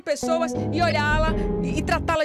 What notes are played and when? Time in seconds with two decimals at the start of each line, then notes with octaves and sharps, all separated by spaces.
0.23 B3
0.55 D2 G#2
0.80 D#3
1.10 E1 A#3
1.27 A1 D#3 F3 G3 G#3
1.69 F#1 D2